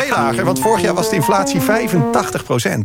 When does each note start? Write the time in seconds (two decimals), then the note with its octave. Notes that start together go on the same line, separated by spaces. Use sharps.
0.17 A#2
0.44 C3
0.62 A5
0.76 F3
1.01 A3
1.22 A#5
1.39 C#4
1.56 C4
1.73 A3
1.96 A#3
2.15 F#4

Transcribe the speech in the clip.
Veel lager. Want vorig jaar was de inflatie 85 procent.